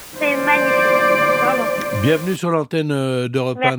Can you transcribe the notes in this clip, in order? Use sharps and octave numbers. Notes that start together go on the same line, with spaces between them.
C5 D5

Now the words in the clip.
C'est magnifique. Vraiment. Bienvenue sur l'antenne euh, d'Europe 1, Merci.